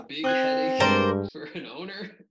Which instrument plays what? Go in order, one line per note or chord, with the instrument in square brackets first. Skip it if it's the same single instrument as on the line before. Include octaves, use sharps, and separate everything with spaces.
[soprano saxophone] C4 [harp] D#6 F#6 G#6
[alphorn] G2 [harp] G3 G#3 [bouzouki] A#4 C5 D5